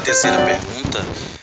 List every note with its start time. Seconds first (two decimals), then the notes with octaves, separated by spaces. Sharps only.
0.08 C5
0.23 F#3 C4 D5
0.38 D5
0.49 D5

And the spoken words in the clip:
terceira pergunta